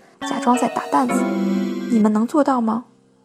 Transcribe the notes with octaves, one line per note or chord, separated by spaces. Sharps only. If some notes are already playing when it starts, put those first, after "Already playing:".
C#4 G5 A5
A#4 D#5 E5 F#5
G3 B3 C4 E4 F4 C#5